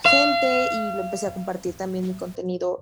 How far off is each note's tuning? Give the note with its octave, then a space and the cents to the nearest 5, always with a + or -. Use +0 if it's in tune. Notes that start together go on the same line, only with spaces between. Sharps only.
F5 -35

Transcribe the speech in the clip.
gente y lo empecé a compartir también mi contenido